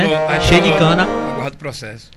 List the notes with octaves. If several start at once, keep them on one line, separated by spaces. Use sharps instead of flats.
D#3
D#3 F3
G#2 F3
G3
D#3
G3
G#2 G#3
G#2 A#3
D#3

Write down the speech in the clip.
falou. Aí tu Cheia falou, de cana. Aguarda o processo.